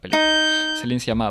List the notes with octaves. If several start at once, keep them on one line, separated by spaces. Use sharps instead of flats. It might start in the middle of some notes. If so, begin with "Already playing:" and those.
D#4 G6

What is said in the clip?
película. Celine llama